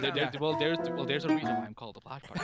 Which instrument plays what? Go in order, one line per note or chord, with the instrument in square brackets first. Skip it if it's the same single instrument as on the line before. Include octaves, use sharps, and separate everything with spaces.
[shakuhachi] E4 [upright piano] E5 A#5 B5
[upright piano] F3 B3 F4
[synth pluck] D#4 D7 [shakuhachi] G5
[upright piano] A#2 E4 G#6 [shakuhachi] F#5